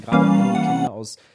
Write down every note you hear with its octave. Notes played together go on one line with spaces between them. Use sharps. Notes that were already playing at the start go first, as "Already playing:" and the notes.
E3 G3 A#3 C#4 F5
F#5